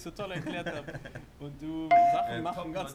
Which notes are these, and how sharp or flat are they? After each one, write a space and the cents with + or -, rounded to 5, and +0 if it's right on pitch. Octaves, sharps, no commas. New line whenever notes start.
F5 -5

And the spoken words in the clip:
so toll erklärt habe. Und du Sachen Äh, machen ganz